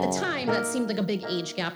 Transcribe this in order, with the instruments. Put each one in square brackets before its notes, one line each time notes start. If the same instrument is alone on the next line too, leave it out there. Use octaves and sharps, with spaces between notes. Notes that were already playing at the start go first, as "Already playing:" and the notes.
Already playing: [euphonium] F#2 [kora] C#3 F#3
[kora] A#3 D#4 A#4 E5
A#3 D#4 A#4 E5